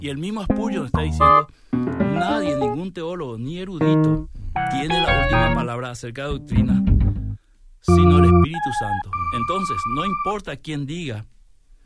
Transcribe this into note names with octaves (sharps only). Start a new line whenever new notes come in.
G#3 C4
D#2
G#4 D5 C6
B2
F1
G3
F5
D4
D5
G#4
D#3
C2 E3 F#5
F#4 B4 G#5
E1 D3 C#5 F5 G5 C#7
A#2 A#3 G#4 G5 D#6
E3
D3
G#1 G#2
G3 C4
F#1 C2
G1
G#1
F2 F3 F4 D6
G#5
D6